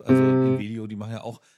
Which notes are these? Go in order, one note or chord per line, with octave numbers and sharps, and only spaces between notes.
C3